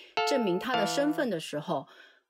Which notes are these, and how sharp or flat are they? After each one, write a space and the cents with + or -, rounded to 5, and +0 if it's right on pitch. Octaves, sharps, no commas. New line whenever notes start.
A4 -10 F5 +15
E3 +0 F5 +20 A5 +0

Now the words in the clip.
证明他的身份的时候，